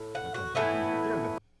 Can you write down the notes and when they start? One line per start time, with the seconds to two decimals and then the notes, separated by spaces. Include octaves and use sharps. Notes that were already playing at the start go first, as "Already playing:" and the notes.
Already playing: A2
0.15 F#5
0.34 F#4
0.55 A2 E3 B3 E4